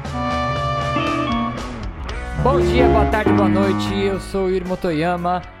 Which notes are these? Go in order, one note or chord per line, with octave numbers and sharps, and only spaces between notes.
B3 D5
C#3
D4 E4 D#5
A#3 C#6
D2
F4
C#3
G#2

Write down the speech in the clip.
Bom dia, boa tarde, boa noite. Eu sou o Yuri Motoyama.